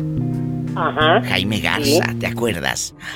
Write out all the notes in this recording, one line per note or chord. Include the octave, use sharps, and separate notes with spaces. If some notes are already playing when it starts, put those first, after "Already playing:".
Already playing: D#3
B2
B2
A#2